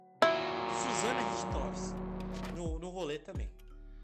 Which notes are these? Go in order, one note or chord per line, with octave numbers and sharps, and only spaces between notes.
D#2 A#2 F#3 E4